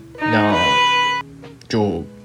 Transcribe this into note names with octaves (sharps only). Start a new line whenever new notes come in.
D#4
B4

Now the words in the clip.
那就